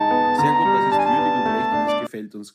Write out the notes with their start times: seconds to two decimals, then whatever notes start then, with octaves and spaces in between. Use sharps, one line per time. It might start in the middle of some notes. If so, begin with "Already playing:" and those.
Already playing: G#3 D#4 A5
0.11 B3
0.38 D3 A#5
0.65 G3
0.92 D4 A5
0.99 G#5
1.06 A5
1.18 B3
1.45 A3
1.72 D4
1.87 D5